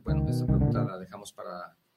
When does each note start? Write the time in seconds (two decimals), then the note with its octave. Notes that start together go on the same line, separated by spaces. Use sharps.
0.08 C#2 D#3
0.28 B2
0.48 C2 D#3
0.61 D3
0.68 A#2
0.75 D3